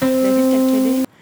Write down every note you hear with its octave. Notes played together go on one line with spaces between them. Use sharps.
C4 C5